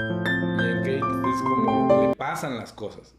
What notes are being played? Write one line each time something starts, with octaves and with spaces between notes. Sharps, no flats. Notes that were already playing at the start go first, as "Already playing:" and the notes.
Already playing: A2 G6
F3
C4 A6
F3
F3 G6
A2
F3
D6
C4
C4 C6
C3
C6
A3
G5
C3
C3 D5